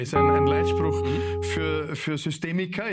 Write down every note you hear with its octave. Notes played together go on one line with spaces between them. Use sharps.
F2 G#4